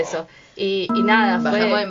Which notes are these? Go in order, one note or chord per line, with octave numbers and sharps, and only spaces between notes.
A#3